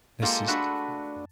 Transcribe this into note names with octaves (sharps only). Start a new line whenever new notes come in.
G#3 A#3 F4 G4 A4
A3 D4 F#4 B4 E5